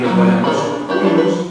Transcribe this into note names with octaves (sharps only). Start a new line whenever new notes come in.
F#3 G3 A#3 C4
D#3 F4 A#4 B5
D4 G#4
C#4 D4 G4 B4
D4 E4 G4
B4